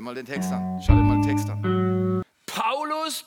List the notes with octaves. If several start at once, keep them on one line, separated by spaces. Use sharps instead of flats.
F#2
G#2 D4
F#3